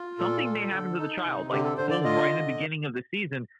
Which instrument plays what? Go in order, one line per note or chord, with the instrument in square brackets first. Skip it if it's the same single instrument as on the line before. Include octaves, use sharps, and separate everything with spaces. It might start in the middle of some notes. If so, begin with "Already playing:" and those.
Already playing: [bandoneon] F4
A#2 A4
F4
D3
D#4
C3
D3 G4
A4
D3 C5
D5
F4 D#5
D3